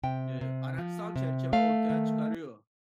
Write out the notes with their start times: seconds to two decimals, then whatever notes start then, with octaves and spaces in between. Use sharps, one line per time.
0.03 C3 G5
0.41 C3
0.78 F3
1.16 C3
1.53 A3 F5
1.90 D#3